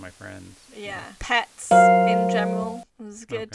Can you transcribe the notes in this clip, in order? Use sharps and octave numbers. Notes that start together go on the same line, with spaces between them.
F#3 A#4 C5 F5